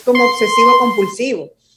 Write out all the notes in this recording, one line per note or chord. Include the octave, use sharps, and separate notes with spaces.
C6